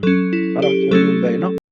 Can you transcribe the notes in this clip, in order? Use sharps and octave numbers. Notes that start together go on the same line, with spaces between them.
F#3 C#4 A4
E4
G4
F#3 A3 C#4 A4